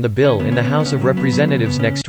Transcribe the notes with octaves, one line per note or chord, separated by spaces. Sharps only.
D2 C#4
D2 B3
D2 C#4
B3
D2
B3
C#2 C#4
F#3
C#2 B3
F#3
C#3
C#3 B3
C#4